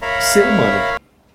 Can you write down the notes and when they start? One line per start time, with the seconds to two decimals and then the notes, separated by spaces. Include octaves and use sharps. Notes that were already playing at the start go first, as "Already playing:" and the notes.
0.02 A#4 C#5 E5 F5 A#5 B5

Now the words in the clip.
ser humano